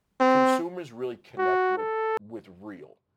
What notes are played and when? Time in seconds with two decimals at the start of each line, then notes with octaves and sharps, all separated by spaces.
0.20 C4
1.38 F#4
1.78 A4